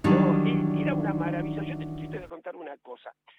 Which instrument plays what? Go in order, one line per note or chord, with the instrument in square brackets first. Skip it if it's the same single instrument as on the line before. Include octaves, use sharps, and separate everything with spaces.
[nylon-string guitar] D#3 E3 F#3 G3 D4 D#4